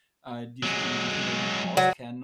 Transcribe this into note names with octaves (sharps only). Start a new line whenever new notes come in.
F#3 G#3
F#3